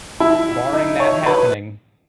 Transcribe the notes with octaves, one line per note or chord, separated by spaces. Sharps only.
E4
D#4
C#5
B4